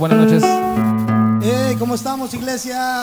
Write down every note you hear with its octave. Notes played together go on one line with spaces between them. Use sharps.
A3
F#4
A2
A2